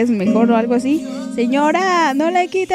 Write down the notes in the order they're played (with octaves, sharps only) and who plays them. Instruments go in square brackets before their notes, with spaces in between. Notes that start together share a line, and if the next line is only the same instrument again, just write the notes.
[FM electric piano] G3 A3 A#3 C4 C#5 D#5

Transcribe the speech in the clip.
es mejor o algo así. Señora, no le quite